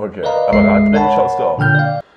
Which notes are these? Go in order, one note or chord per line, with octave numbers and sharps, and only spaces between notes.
A#4 B4 D5 D#5 F5 A#5
B1 F#2 G#3 E5 C7
A#4 C#5 F#5 A5 B5
A#2 D3 G5 F6 G6
D5 F5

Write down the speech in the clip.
Okay. Aber Radrennen schaust du auch?